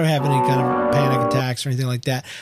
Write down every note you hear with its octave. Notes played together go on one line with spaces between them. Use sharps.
F#3 B3 A5
A#3 D4 F#4
G2 G3 D6
C#5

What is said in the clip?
of having any kind of panic attacks or anything like that.